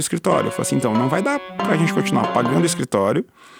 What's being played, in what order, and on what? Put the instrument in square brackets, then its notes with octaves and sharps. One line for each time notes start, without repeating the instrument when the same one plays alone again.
[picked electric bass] F#3 [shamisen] F4
[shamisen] E4
[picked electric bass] G3 [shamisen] F4
[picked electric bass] F#3 [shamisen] F4
[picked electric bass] D#3
[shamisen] F4
[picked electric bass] F3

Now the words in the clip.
escritório. Eu falei assim, então, não vai dar pra gente continuar pagando o escritório